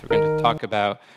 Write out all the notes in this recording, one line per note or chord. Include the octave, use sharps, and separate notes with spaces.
D#3 A#4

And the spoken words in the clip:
We're going to talk about